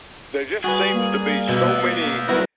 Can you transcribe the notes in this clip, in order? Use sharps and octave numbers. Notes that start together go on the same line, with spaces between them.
G3 F#4 G#4 B4 G#5
A#3
B2 B3 E4
G3 B3 E4 F#4 A#4 B4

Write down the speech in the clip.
there just seems to be so many